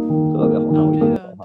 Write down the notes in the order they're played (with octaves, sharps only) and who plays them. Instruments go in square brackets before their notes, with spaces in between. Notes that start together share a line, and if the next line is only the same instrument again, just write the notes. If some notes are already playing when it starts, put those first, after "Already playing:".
Already playing: [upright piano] A#3 D#4
D#3
A#3 D#4
D#3
A#3